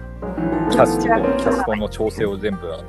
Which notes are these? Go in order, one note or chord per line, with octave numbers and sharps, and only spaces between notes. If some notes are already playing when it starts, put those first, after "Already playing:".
F#3 G#3
E3 F#3
D#3 F3
A3 B3
C#4
A#3 C4
A#3 C4